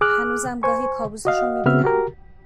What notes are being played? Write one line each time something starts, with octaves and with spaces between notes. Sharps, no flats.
G#4 D6 F6 F#6
C5 G#5 C#6
F#4 D#5 F5 F#5
C#3 B3 C4 F#4 E5 F6
F#4 G4 A#4